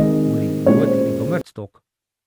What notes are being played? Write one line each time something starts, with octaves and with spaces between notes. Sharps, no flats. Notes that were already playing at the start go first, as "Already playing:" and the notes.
Already playing: D#3 G#3 C4 D#5
A#2 G#3 C#4 C#5
C5